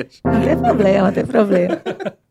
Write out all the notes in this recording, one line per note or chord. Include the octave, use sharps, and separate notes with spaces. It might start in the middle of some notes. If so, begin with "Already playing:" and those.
E2 C3 A#3 F5 A5